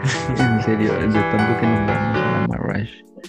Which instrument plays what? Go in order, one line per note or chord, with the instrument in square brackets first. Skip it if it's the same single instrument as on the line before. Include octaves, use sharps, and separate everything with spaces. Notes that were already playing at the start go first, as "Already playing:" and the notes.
Already playing: [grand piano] G2
E3
G2 F#5
E3
G2
E3
G2 F#5
E3
D2
D3 F#3